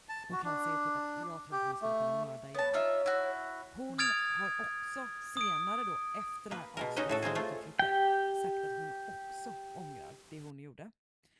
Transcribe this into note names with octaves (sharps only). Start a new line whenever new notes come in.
A5
F#4
D4
G4
A3
B3 C#5 A5
D#4 F4 E5
E4 F#4
D#6 F6 G#6 A6 D7 F7
D#6 D7
A#3 B4
B2 G#3 A#4
G#3 C#4 D#4 F#4 G4 D#5
A2 F#4 A4
G#3 A#3 C4 G#4
A3 F4
G4 G5